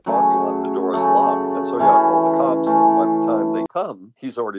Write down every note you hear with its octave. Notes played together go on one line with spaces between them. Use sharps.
C#3 F#3 A3
C#3 F#3 A3
E3 A3 C#4
E3 A3 C#4